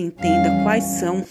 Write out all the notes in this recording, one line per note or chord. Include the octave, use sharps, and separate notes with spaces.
F2 E3 G3 C#4 F5